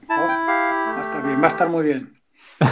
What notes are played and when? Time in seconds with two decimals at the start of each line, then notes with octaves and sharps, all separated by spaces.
0.10 E4 A5
0.29 G5
0.48 G4 F5
0.86 A3
1.23 G4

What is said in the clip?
Oh, va a estar bien, va a estar muy bien.